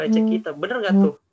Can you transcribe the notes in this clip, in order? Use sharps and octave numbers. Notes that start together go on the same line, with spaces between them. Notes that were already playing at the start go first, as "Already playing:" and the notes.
A3
G3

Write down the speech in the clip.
baca kita bener nggak tuh?